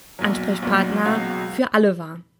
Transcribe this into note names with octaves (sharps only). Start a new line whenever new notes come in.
B1 A#2 F#3
B1 A#2 F#3
C#2 B2 F#3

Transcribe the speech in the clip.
Ansprechpartner für alle war.